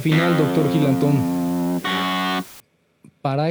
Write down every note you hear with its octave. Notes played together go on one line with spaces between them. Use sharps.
F2
F#2 F#4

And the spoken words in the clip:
final, doctor Gilantón. Para